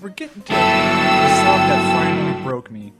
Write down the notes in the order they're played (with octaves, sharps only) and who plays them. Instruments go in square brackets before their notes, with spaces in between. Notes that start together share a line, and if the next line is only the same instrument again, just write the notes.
[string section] G1 A4 E6 [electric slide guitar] F#3 E4 [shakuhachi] G5